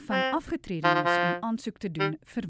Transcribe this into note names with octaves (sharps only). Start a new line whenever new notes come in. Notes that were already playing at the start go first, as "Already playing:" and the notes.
C4
F3
F3
F3
G3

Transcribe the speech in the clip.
van afgetredenes om aansoek te doen vir